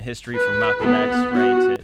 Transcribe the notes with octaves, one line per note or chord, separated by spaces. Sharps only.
B4
B3
F#4